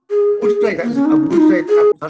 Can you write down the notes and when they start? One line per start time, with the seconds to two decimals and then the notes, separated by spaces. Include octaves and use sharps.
0.10 G#4
0.42 G#4
0.83 A#3
0.95 C#4
1.05 D#4
1.32 F4
1.37 D#4
1.69 G#4